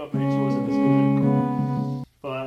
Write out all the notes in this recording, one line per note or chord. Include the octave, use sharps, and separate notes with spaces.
C#3 C#4
G#3
B3
G#3 C#4
C#3
G#3
C#3 B3
C#3
C#3
C#3